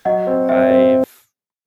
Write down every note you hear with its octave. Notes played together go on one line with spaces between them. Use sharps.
F#3 D#5 F#5
C4
C4 C5 E5
C4